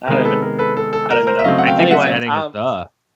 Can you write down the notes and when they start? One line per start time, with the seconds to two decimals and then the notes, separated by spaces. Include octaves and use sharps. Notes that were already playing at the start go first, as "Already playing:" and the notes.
0.07 C3 D#3 G#3 B3 A#4
0.25 A4 B4
0.42 A#4
0.59 A4 B4
0.77 A4
0.93 A4
1.10 A#4
1.27 A#4 C5
1.39 E5
1.44 C#3 F#3 A3 C4 D#5 F5
1.58 F#5
1.67 F5 G5
1.90 E5 F#5